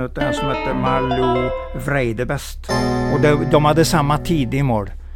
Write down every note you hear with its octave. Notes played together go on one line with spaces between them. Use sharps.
D4
A4
D#4
C2
B4
F5
E4
C5
B2 F#3 G#3 A5 C6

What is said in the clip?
av en som heter Malou Vreidebest. Och det, de hade samma tid i mål.